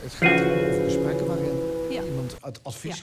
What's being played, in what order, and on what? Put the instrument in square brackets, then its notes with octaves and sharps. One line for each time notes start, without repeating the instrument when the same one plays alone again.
[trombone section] C#3 [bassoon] E3 [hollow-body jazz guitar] F3 F#4 [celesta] G6 C7 D#7